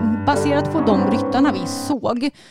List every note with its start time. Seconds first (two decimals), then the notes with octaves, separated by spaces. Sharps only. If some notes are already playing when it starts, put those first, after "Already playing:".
Already playing: G2
0.32 D3 G3
0.78 G#2 C#4
0.88 C4
0.98 B3